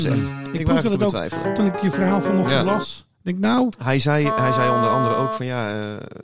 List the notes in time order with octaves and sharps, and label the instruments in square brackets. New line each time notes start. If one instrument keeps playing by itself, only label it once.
[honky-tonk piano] C#3
[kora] E3
G3
A#3
G#4
C#3
A#3
F#3
C#3
F4
[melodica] A3